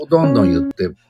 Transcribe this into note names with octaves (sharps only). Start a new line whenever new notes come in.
C#4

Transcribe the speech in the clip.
どんどん言って